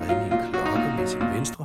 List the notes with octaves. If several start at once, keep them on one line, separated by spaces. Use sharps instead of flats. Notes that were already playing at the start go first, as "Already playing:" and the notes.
Already playing: A#2 D#4
F#3 F4
A#2 F4
F#3 F#4
D#4
A#2
F#3
A#2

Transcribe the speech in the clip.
ringe en klokke med sin venstre